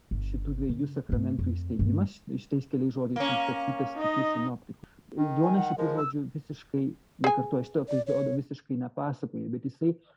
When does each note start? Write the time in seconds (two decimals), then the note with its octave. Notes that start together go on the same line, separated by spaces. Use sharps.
0.11 G1
0.69 C#3
1.09 G2 A3
1.39 F2
1.79 G2 A3
3.16 A#3 C#4
3.96 D#4 D#5
5.17 D#3
5.43 G#5
5.56 F#5
5.78 F3 G#3 A#4
5.97 E6
7.24 G#4 G#5
7.88 D5
8.07 C#5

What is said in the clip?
šitų dviejų sakramentų įsteigimas, šitais keliais žodžiais nusakytas kitų sinoptikų. Jonas šitų žodžių visiškai nekartoja, šito epizodo visiškai nepasakoja, bet jisai